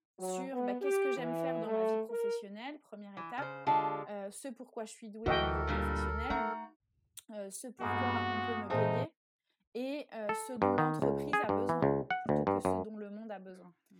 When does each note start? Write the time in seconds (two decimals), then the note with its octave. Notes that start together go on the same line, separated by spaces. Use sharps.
0.19 F#3
0.53 B3
0.82 G4
1.18 E3
1.66 A3
2.10 A#4
3.17 E3
3.38 C#3 C5
3.67 D3 G#3 F4 G4 A5
5.26 D2 E3 F4 F#4 A4 A#4 D#5 G5
5.67 G2 A#2 G3
6.30 A3 D#4 F#5 A#5
7.81 G2 G#3 A#3 B3 F#4
8.70 A#2 E3 G#3 A3 C4 D#4
10.29 A4
10.62 G2
10.78 D#3
11.02 C#2
11.33 G#4
11.49 G2
11.69 E3
11.82 C#2
12.10 F#5
12.29 D2
12.47 G2
12.65 F#2